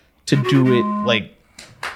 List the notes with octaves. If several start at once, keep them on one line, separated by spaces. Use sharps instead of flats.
G#3
F#4
F4
G#3